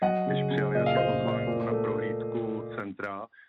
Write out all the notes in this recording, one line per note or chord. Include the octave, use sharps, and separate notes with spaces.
F#3 D#5 F#5
C#3
C#3
A#2 D#5
F5
A#2 C5 D#5
A#2
A#2
A3